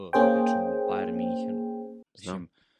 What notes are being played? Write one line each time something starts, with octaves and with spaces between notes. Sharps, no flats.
A#3 C#4 G#4 C5 G5